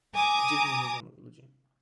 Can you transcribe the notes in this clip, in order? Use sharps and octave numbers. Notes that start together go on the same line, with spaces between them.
G#5 A#5 D6 D#6